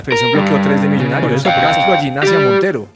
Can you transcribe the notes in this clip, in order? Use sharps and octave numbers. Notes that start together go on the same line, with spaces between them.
A#4
G2
C#3
F5 G5
G4 D5